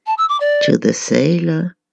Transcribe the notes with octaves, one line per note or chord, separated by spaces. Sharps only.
A5
E6
D6
D5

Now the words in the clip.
To the sailor,